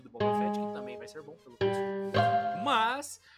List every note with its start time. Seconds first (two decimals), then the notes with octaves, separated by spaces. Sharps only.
0.20 G#3
1.61 G3
2.14 C5 C#5 F5